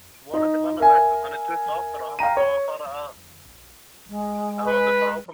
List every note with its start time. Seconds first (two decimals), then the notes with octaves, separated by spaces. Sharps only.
0.34 D#4
0.80 A#4 E5 G#5
2.19 F5 G5 A#5 D#7
2.37 C#5
4.09 G#3
4.67 B4